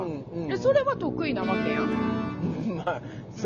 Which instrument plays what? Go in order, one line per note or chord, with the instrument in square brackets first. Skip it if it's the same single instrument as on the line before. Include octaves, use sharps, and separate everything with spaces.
[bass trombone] B1
[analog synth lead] A3 [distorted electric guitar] D4
[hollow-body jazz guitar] F#2 B2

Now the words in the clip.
うんうんで、それは得意なわけやん？まあ、